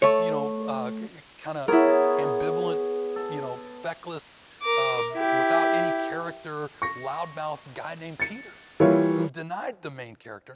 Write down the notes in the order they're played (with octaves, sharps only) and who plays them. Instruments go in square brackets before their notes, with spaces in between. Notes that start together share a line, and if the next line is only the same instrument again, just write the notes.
[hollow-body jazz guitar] A3 C#5
[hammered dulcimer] B3 C#5 [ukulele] E4 A#4 [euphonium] G#4
[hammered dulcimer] A4
[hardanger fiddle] A#4 D6
E4 G4
[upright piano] C#6 A#6
A6 C#7
E3 G3 A#3 E4 F4 C#5